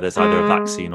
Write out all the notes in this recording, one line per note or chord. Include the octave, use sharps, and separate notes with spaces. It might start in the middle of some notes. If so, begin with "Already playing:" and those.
G#3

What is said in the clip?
there's either a vaccine